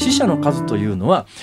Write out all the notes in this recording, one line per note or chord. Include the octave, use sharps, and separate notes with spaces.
D4
G2 C#4
D3 D4
G2 E3
D3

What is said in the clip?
死者の数というのは